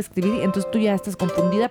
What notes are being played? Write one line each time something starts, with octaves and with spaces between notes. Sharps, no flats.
D3 F3 C4 C5
A2 G3 C4 C5
D5
C5